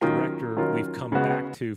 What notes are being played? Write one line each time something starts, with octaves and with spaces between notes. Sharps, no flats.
D#3 F#3 C#4 F4 A#4
D#3 F#3 C#4 F4 A#4
C#3 G#3 B3 F#4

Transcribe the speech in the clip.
director we've come back to